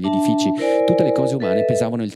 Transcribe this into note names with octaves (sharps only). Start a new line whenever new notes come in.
D4 E5 A5
E4 A#4 C5 D5 G#5
A4 B4 D#5 E5